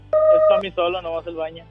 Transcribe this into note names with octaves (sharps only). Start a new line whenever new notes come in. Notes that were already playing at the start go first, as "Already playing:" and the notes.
D#5